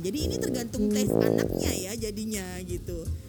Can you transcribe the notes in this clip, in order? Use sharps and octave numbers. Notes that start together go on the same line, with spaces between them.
B1
G#3
A1
F1